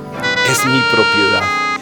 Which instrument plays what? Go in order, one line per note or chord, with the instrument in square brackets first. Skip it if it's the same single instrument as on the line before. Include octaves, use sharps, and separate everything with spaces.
[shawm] B4
B4
A#4
G#4
A#4
G#4